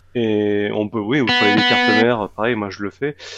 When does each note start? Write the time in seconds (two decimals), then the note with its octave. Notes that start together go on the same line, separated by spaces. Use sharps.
1.29 B3
1.58 B3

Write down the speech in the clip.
Et on peut, oui, ou sur les vieilles cartes mères, pareil, moi je le fais.